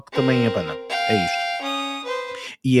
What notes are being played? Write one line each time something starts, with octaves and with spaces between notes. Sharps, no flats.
C4 A#4
F5 G5
C#4 D#6
B4 C5